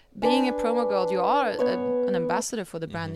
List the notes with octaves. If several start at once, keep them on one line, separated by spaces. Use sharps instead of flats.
D4 B4 G#5
B3 C#5